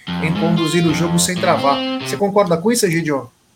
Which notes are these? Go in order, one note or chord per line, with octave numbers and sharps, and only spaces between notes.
F2
G#2
F4
F2
A2
C4
C3